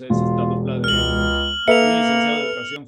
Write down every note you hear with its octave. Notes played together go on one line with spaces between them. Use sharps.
E1 F4
C#2 F6 F#7
A#3 A4 B4 E5 C#7 F7